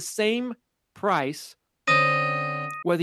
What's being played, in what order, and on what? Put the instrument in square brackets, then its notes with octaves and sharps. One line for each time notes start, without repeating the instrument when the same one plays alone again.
[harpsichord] D3 C4 C#4 [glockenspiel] D#6 A#6 D#7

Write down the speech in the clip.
same price whether